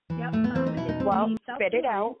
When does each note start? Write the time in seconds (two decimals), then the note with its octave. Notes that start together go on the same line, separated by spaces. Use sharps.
0.10 E3
0.32 A2 A3
0.44 B3
0.55 E3 C4
0.66 D#4
0.77 B2 E4
0.89 D#4
1.00 C4
1.12 A3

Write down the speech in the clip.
yep. Um, it's Well, the spit it out.